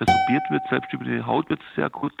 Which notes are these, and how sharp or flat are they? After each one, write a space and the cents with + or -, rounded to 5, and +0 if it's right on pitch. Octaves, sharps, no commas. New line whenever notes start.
G5 -45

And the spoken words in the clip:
resorbiert wird. Selbst über die Haut wird es sehr gut